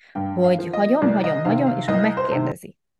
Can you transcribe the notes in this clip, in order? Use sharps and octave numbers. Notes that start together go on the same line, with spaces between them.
G2 G5
F5
F3
D#5
C2 D5
D#5
C3 D#3 F5
F5
C2 D#5
C5
C3 D#3